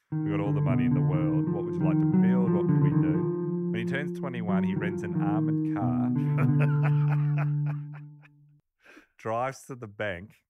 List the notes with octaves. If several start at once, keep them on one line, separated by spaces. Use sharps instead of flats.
D#3
D3
B2
D3
D#3
F3
D#3
F#3
F3
D3
D3
D#3
F3
F#3
D#3
F3
D#3
B2
D3
B2
D3